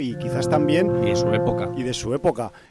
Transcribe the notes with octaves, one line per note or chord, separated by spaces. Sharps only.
D3 F3
C3
A#2
A2 C3
A2 C3
A2
A#2
C3
A#2 D3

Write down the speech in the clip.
Y quizás también... Y de su época. Y de su época.